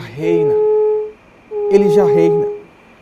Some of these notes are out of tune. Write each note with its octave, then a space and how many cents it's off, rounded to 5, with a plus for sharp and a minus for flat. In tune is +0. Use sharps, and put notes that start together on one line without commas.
G#4 +45
G#4 -5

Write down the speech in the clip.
reina. Ele já reina.